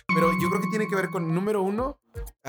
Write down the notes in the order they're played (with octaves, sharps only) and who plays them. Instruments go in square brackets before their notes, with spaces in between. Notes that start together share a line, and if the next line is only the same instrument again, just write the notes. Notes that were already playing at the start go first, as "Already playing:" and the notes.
[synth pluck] E3 F#3 C6 C#6 C#7